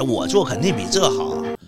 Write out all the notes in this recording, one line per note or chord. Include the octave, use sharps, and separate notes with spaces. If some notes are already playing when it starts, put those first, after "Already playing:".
Already playing: E4
C4
A#3
G4
A#3